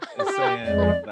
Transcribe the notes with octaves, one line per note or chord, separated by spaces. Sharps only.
G4
F2 G#3 D5